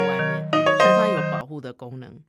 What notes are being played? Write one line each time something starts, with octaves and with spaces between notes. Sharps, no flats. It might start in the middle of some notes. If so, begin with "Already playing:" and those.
Already playing: F#3 A#4 C#5
D#3
D#4 D#5
C#5
C5 D#5
F#3
D#3